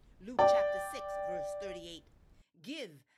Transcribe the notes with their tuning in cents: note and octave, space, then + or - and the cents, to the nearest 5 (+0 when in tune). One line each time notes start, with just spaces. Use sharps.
D5 +0 G5 +0